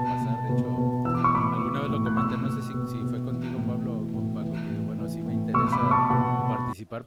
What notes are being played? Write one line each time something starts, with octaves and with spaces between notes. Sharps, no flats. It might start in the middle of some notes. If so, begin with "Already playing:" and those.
Already playing: B2 A5
B2
B2
B2
E3 E6
D6
C#6
A2 B5 D6
E3
A2
F#6
B2 C#6 E6
B2
B2
B2
E3
A2
E3
A2
E3
A2
E3
A2
B2 C#6 E6
B5 D6
B2
A5 C#6
B2 F#5 A5
B2